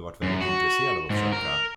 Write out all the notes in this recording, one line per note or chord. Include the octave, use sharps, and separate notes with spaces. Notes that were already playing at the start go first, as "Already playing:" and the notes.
F#2
F#4
G#2
A#4